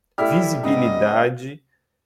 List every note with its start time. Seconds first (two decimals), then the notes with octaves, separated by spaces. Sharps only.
0.18 G3 A3 E4 E5 F5 F6
0.63 G#2 C#3 B3 D#5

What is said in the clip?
visibilidade